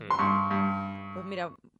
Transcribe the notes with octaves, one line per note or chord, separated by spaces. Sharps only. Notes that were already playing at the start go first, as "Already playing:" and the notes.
C6
G2 C#6
G2